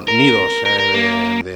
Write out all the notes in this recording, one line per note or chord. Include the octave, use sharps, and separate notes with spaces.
A#4
A#4
A#4
A#3